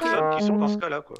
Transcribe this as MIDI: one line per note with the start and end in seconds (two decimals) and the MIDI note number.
0.02 0.13 64
0.17 0.39 51
0.40 0.76 56